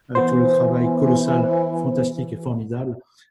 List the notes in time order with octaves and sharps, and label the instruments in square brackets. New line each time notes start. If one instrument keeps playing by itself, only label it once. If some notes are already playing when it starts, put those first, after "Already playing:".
[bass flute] E3 [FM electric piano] B3 C5